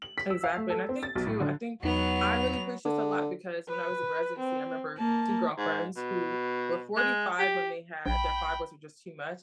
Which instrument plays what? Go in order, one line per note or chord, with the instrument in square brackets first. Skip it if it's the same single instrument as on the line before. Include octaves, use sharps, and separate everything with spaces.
[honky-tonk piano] F#7
B6
E6
F5
A3
A4
C4
A6
B1
A2
D3
[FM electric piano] E2 D#4 [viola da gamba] F#3 [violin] B3 F7
[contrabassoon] D3
[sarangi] B4
C4
[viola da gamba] A#3 [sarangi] A5
[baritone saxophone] G#2
B2
G#3
G4
[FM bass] A#1 [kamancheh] G5 B5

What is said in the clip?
Exactly. And I think too, I think I really preach this a lot because when I was in residency, I remember two girlfriends who were 45 when they had their fibroids were just too much.